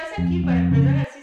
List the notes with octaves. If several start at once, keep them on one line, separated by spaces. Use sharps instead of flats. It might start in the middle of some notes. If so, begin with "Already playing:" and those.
F2
F2
C#3